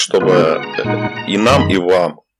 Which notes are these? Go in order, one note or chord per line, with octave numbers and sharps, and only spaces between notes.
D3 G#3 B3 F4 B4
F#4
G#4
F#5
A#5
G#5
A#2 G#3 D#4 F#5
A#5
A#5
F#2 D#3 G#3 B5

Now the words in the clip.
чтобы э, и нам, и вам